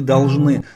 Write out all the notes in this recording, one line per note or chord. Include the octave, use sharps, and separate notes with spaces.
C3 E3 F3 C#4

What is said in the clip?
должны